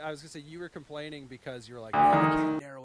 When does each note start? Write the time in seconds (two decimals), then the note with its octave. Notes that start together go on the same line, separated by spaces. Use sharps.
1.93 D2
2.13 D#3